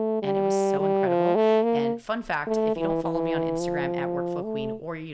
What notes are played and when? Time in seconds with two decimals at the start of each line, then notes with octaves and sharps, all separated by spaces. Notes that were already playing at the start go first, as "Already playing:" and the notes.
Already playing: A3
0.23 G3
0.79 G3
1.07 F3
1.35 A3
1.63 A#3
2.47 A3
2.76 E3
3.04 E3
3.60 F3
4.44 A3